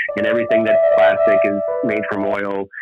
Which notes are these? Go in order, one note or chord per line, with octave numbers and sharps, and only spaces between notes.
D5
D5
E5
D5
E5
D5
E5
D5
E5
D5
E5
D5
B4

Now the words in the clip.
and everything that's plastic is made from oil